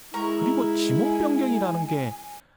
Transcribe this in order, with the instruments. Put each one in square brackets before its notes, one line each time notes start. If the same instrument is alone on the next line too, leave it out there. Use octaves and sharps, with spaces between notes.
[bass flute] G#3 [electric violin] E4 [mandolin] A#4 A#5 C#6
[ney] G#5